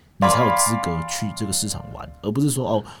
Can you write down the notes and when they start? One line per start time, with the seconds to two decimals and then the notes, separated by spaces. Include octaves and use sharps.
0.22 D5 F5 G#5 B5 C6 D6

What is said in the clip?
你才有资格去这个市场玩，而不是说哦，